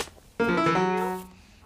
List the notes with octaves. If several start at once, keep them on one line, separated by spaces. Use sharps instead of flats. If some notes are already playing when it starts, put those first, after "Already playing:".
A#3
F3
E4
E3
F#3